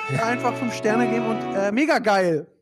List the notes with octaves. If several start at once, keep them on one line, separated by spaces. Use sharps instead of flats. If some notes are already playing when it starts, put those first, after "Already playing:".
Already playing: A4
B2 F#3 C#4 E4
E2 C#3 E3 B3 E4 F#4